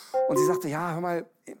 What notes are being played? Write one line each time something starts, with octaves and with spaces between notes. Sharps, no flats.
C5 G5
F#4 C6